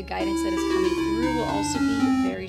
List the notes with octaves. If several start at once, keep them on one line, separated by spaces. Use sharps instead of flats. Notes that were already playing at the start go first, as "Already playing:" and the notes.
E4
G4
F#4
F4
E4
D#4
D4
C#4
C4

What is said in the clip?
guidance that is coming through will also be very